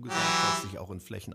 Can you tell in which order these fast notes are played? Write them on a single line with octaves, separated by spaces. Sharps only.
F#3 G4 E3